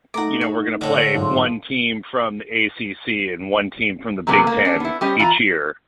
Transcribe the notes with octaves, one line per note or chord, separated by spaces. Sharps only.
A3 D#4 F#5 A#5 D6
F#4
A2 D3 A4 D#5
B1 G#2 F3 C4
C3 F#3 G#3 A#3 B3
A#3
C#4 D4
B3 E4
G3 C#4 G4 C5 D#5
E3 F4 A#5